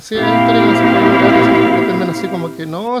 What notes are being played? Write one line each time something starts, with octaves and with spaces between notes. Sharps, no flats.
A#2 A#3 C4 E4 G4 F5